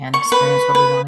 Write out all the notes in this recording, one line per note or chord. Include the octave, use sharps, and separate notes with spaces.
C#6
B4
B4